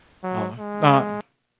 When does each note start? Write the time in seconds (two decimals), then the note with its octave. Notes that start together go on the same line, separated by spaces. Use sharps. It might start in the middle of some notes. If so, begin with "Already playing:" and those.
0.23 F#3
0.59 G#3